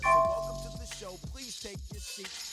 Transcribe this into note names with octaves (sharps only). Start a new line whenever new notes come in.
E5 G5 C6 C#6 A6 D7